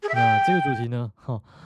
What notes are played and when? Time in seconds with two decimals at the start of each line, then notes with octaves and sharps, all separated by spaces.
0.03 G#4
0.09 E5
0.15 G5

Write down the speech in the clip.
那这个主题呢， 哈，